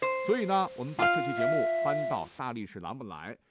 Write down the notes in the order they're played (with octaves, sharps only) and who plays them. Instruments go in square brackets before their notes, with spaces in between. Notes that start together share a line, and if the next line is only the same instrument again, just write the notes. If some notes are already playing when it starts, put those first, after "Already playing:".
[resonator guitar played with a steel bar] C5
F4 F5
[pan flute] E5